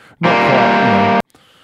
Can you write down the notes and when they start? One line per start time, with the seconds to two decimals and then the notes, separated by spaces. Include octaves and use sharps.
0.25 A#2 G3 A#3
0.53 A#2